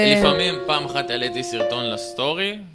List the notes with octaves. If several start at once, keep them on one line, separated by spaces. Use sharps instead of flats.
F4 F#4 A#4 C#5
D5